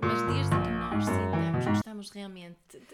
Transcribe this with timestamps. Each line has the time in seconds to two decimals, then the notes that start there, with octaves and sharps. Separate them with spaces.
0.02 A#2
0.27 G1
0.52 A#1
0.91 G#2
1.07 F#2
1.33 E3
1.54 B2
1.66 G#2